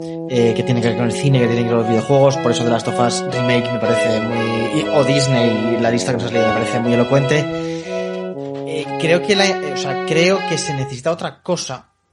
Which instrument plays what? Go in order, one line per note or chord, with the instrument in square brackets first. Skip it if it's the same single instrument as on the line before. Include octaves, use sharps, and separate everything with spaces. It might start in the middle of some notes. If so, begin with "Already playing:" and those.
Already playing: [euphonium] E3
[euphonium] F#3 [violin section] G#4
[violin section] G#4
F#4 B4
C#5 F#5
[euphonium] E3 [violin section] E5 G#5
[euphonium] F#3 [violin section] C#5 F#5
[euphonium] B2 [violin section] B4 E5
[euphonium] G#2 [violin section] B4 E5
[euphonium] G#2 [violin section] G#4 C#5
[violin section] B4 E5
[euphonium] B2
F#2
[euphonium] G#2 [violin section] C#5 F#5
[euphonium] B2 [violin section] B4 E5
[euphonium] E3
[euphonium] F#3 [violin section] B4 E5
[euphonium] C#3
[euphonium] C#3 [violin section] G#4
[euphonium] F#3 [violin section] F#4
[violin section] F#4
G#4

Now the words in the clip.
eh, que tiene que ver con el cine, que tiene que ver con los videojuegos, por eso The Last of Us Remake me parece muy, o Disney, la lista que nos ha salido me parece muy elocuente. Eh, creo que la, eh, o sea, creo que se necesita otra cosa.